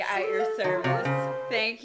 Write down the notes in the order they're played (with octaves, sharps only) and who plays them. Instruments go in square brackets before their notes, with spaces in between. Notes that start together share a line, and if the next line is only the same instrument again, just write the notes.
[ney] F#4
A4
[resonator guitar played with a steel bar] D#3 [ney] F#4
[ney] F4
[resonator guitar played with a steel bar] C3 [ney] F#4
[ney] A#4
[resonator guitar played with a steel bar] C#3 [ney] C5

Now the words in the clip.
at your service. Thank